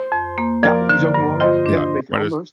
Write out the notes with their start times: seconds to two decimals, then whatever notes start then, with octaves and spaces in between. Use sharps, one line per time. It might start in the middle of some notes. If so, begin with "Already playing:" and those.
Already playing: C5
0.12 F2
0.38 A#3
0.63 F3 A#4 D5
0.89 D3
1.14 G2
1.40 F4 C5 D#5
1.66 D4